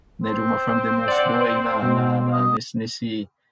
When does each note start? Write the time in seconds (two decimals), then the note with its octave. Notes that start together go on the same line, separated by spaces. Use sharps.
0.23 C4
1.08 D5 F#5
1.82 B2
2.33 D#5